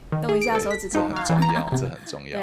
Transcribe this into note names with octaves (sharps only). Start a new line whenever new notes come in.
D#3
G#4
D7
A4
B6
D#4
F5
E3
A#5
C3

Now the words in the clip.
动一下手指头这。很重要，这很重 对，要。